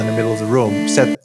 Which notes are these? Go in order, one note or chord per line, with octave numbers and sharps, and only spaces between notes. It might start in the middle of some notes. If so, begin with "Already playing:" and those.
Already playing: E3 A3
A3 D4